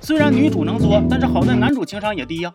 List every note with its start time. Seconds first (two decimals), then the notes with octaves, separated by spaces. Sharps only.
0.19 A2 F#3 A3 C#4
0.80 E2 D3 F#3 B3 E4
1.40 B2 G#3 B3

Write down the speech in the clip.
虽然女主能作，但是好在男主情商也低呀。